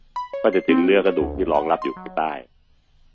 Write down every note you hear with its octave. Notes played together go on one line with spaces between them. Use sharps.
B5
C#5
C7
C4
F#4
C#5
D2
A#1
F#5
D#5
C6
F#3